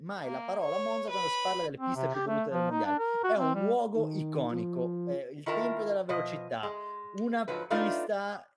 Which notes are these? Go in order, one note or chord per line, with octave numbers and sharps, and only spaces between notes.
A#3
C#5
B4 B5
C4
C3
G4
A3
F3
D#4
D4
A#4
F#4
C4
G3
D#3
F3
D#3 E4 F4 A#4 E5 A5
B2 F3 D#5
G#3
G#2 F3 F#3 B4
A3 B3 D4 D#4 F4 F5